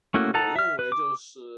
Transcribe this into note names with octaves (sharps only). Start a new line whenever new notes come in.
A3 A#3 C#4 E4 F#4
D#4 A4 F#5 A5 A#5
E5 F6
B4
D6